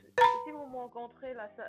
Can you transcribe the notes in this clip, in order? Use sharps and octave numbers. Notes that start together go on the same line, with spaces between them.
B4 A#5 B5